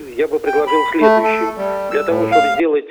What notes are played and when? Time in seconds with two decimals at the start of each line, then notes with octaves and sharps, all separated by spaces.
0.46 G5
0.67 B5
1.01 A3
1.23 A4
1.57 G3
1.91 E6
2.09 A2
2.32 F5